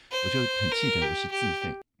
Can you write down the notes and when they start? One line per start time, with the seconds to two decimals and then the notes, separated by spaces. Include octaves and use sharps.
0.12 C5
0.72 A#4
1.02 G4
1.31 G4